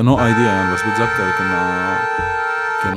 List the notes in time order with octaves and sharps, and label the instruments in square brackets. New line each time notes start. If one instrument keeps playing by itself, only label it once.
[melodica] A4 A#4 G5 A5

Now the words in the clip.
no idea يعني بس بتذكر كنا كان